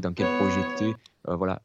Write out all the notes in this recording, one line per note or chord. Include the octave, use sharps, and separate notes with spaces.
B3 C#5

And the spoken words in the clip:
Dans quel projet tu es Voilà.